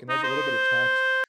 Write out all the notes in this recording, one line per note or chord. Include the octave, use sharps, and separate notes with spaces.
D#4
C5